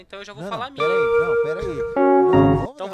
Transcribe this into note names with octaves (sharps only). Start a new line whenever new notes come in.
A#4 D6
A#4
C#4 F#4
G#1 C#3 A#5